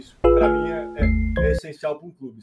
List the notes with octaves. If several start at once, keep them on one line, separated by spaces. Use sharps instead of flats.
A1 F4 G#4 B4 E6
A3 F4 G#5 F6
G1 D#2 A3 C7
C2 E3 C5 G#6